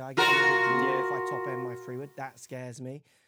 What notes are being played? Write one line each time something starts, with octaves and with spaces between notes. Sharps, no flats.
F4 F#4 A#4